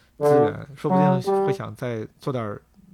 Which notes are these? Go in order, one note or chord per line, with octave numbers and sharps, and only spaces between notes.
D3
F#3
G3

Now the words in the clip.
资源，说不定会想再做点儿